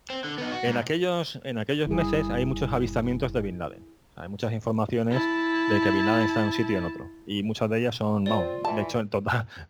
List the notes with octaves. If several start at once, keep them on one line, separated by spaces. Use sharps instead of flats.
C4
D3
B3 D#4
F#4
G#2
F#1 G3 E4 G#4
E4 A5
C4 F4 D5
E3 A5